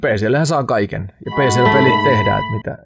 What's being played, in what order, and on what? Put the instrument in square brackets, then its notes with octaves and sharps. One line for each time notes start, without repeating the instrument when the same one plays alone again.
[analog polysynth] G#3 F#4 [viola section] B5
[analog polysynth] G#2 [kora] A3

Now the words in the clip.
PCllähän saa kaiken, ja PCllä-pelit Niin. tehdään, että mitä